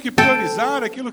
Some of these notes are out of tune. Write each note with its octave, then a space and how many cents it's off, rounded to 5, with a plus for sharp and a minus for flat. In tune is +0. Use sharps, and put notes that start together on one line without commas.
A4 +0 G5 +0